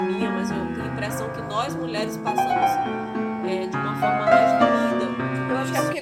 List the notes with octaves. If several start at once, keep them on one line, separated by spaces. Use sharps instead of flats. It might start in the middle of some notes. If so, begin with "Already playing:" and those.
Already playing: F#3 G3 G#5
A#3
E2
C3
G#1
G#1
E3
A3
B2 G#5
G5
F#5
B1
G5
A3
A3
F#3
C#3
G#3 F#5
E5
C4 F5
A#3 D5
B2
C3
C3
D#3 D5